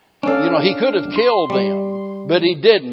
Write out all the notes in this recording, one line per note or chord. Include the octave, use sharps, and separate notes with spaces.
C#4 D4 A4 F5
C6
G3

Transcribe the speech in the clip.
You know, he could have killed them, but he didn't.